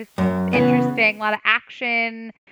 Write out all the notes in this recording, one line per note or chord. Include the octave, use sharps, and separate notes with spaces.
F#2
C#3 E3 B3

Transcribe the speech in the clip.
It's interesting, a lot of action.